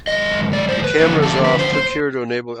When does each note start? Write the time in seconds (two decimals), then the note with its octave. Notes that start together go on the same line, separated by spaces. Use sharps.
0.07 F#2 D#3 G#3 D#5
0.53 D5
0.69 C5
0.84 B4
0.99 D3 F3 A#3 C#4 B4
1.22 A4
1.44 B4
1.59 C5
1.75 C5